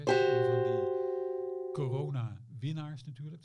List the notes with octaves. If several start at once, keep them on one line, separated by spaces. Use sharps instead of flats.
F#4 G4 C5